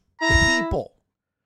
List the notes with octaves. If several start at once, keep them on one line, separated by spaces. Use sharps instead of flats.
E4 A#5